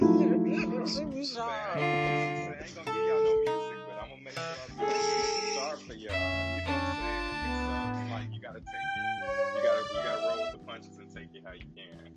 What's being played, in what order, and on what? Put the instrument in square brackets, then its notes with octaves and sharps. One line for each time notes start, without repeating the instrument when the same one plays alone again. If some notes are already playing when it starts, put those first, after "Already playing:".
[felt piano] F3 F#3 A3 D#4 E4 F#4
[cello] D3 F4
[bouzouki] A4
D#4
E3
[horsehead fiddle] G#4 A4
[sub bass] F2 [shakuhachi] C#4 [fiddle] E5
[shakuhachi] C#4 [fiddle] D4 A5
[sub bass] G1 [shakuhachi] F4
[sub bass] C#2 [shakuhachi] B3
[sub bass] A2
[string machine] G5
C#5
D5
E5